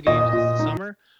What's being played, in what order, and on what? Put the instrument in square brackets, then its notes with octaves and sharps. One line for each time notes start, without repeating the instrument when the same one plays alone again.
[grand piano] A#2 [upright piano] D#5
[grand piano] A#2
D#4